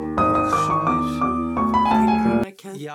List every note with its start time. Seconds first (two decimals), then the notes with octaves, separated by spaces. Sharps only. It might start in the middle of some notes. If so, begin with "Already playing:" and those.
Already playing: D#2
0.17 G#1 D#6
0.35 D#6
0.52 D#3 D6
0.70 C#6
0.87 E2 D6
1.21 E2 D6
1.56 D2 C#6
1.74 B5
1.85 G#5
1.91 D2 A5
2.08 G#5
2.25 A#2